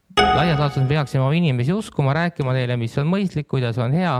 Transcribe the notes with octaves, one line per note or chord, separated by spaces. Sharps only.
G#4 F#5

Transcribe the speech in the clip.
laias laastus me peaksime oma inimesi uskuma, rääkima neile, mis on mõistlik, kuidas on hea,